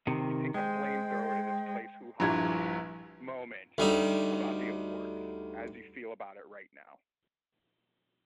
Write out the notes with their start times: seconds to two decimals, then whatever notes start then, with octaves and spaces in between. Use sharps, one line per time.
0.07 C3 D#3
0.54 G#3 C5 G5
2.20 A#1 G2 A#2 E4 A#5 G#6
3.78 D2 G3 D#4